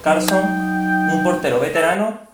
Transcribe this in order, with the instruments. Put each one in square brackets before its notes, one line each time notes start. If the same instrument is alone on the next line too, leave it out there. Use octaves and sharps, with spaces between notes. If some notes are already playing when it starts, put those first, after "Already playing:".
[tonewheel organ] F#3 D#4
[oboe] G5
A4